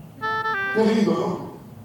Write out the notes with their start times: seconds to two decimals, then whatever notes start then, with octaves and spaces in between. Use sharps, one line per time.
0.22 A4
0.44 A4
0.54 G4